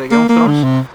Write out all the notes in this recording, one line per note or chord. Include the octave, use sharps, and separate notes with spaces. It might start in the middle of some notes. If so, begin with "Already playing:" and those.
A#3
A#3
D3
C3